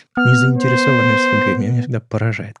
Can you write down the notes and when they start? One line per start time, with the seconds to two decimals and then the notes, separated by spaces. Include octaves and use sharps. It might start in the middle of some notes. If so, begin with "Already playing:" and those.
0.17 B3 F6
0.58 C5